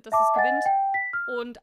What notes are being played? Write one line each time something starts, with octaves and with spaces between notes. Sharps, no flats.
E5 A5 D6
D#5 F#5 G#5 A6
G5
B6
F6